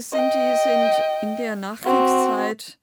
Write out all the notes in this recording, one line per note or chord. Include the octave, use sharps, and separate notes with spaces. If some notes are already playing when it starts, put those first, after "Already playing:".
D#5 G5
C4 F#4